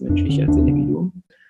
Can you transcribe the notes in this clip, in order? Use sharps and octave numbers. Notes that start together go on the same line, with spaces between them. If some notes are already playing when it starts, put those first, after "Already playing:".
F2 D4
D3 C#4
D#2 D4
C#3